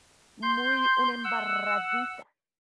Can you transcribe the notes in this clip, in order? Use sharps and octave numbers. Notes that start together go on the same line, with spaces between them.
C6 G6
F#5 E6